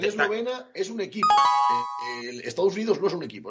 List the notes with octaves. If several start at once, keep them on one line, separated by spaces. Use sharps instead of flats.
D#6
G#5
C#6
B5